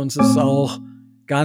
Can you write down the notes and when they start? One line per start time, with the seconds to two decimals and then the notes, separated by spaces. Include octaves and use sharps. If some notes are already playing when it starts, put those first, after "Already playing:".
0.19 A#2 A3 C4 C#5 G#5 D6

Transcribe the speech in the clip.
uns es auch gar